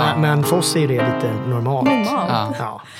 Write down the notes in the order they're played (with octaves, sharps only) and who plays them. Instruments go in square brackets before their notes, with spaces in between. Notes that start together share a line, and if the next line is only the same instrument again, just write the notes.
[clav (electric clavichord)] A#2 E5
[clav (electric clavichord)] C3 [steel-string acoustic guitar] D#3 G#4
[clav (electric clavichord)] B2 A#4 [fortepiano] C4 C5 E5
[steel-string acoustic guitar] D5 [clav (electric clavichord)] D#5 F5 [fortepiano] A5